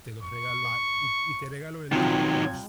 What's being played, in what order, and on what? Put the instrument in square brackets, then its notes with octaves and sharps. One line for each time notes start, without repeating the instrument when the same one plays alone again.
[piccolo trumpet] C#6
[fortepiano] C3 F3 [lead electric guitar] D#3 F#3 [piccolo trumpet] G#6